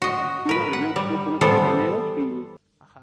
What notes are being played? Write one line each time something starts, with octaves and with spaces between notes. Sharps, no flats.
F#4 D#5
A#4 B4
F#5
G3
E3 G3 B3 A4 C5